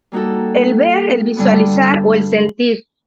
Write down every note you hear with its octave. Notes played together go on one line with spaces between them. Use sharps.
G3 A#3 D#4 F#4 A4
G2 D3 G3 B3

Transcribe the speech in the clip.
el ver, el visualizar o el sentir,